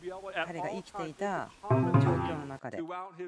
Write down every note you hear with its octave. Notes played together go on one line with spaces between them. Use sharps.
C3
F3
C#3
F2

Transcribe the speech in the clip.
彼が生きていた状況の中で持